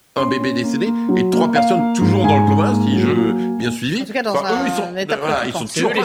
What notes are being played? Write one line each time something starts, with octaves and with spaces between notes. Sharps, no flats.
C#4 C6
C#4
A#3
A#3
F#3
A#3
A#3 F5
A#3
G#2
G#2 G#5
G#2
A#3
F#3
A#3